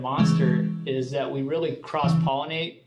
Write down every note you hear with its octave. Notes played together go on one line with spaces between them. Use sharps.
C#3 E3 G#3
C#3 E3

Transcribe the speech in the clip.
monster is that we really cross-pollinate